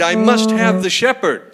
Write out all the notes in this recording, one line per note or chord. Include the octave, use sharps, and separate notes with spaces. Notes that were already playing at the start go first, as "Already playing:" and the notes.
A3
F#3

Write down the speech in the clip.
I must have the shepherd.